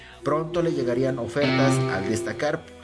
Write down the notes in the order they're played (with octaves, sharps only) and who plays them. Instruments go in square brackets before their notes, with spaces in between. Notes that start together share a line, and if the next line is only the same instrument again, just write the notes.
[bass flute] F4
F4
[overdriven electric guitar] C3 [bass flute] G4
[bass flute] F4
E4
F4
G4
G4
F4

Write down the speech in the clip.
Pronto le llegarían ofertas al destacar